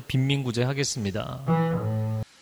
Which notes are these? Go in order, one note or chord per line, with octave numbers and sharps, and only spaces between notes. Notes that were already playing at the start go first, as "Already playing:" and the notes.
E3
A2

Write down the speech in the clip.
빈민구제 하겠습니다.